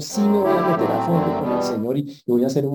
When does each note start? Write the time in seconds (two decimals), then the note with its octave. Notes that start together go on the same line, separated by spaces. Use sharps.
0.10 F#2 F#3 C4
0.43 D3 A3 E4 G4
0.75 A2 F#3 A3 C4
1.07 F#2 D3 F#3 A3 C4
1.39 E2 B2 G3 B3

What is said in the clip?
sí me voy a meter a fondo con el Señor y voy a hacer un